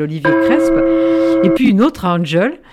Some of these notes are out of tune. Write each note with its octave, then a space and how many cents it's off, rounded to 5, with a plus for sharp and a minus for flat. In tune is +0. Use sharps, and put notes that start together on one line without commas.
E4 +0 C5 +45